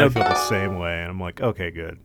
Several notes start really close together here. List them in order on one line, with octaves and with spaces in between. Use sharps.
F#4 F#5 A4 D5 G#4